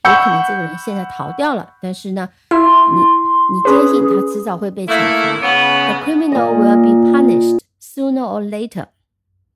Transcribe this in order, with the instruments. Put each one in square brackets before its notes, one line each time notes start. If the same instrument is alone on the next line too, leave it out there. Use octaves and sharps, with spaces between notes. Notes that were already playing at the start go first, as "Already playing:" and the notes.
[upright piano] F#5 B5 C#6 E6 G6 C#7
[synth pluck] E4 [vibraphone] C6
[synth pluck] C#4 B4 [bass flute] G#4
[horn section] A3 A#3 E4
C#3 B3
[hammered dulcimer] A#2 D#5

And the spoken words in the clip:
有可能这个人现在逃掉了，但是呢，你你坚信他迟早会被惩罚。The criminal will be punished sooner or later。